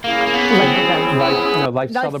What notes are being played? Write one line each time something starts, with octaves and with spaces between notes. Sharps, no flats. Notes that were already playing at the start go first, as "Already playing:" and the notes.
A#3 C#4 E4 G#4
A#3
B3
C4
B3